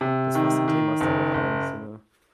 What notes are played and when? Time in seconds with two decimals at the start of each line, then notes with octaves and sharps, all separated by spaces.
0.01 C3
0.35 D#3
0.68 D#3
1.01 F#1
1.34 F#1